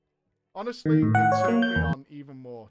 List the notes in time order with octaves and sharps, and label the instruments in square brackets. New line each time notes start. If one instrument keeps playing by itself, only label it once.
[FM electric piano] D#3
A2
F#5
C#5
A#3
G6
E2